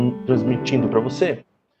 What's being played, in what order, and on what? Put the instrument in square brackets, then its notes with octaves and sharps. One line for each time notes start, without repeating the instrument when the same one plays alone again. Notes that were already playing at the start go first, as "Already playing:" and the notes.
Already playing: [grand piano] G3 A3
[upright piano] C3 A3 D4 [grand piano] E3
[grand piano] D3
C3
[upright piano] C3 A3 D4
[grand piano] D4